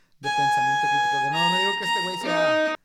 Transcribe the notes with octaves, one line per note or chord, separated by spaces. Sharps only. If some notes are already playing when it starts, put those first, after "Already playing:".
G#5
A#5
A#5
D#4